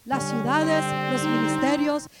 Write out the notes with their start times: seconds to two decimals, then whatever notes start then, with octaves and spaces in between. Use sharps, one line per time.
0.12 D3 G3 C#4
0.61 C4 G5
1.20 D#4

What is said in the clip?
las ciudades, los ministerios,